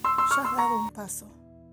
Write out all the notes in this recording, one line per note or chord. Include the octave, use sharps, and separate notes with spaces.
C6 E6
C6 E6
C#6 F6
C6 E6
A#5 C#6